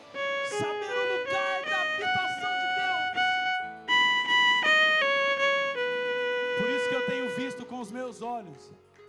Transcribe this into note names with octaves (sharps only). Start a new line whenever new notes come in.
C#5
G#4
B4
C#5
D#5
F#5
F#5
F#5
B5
B5
D#5
C#5
C#5
B4